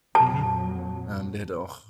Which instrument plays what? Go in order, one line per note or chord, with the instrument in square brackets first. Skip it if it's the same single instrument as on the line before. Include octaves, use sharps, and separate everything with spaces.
[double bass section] F2 A#2 F#3 [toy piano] A5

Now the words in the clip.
Mhm. Ähm, der hätte auch.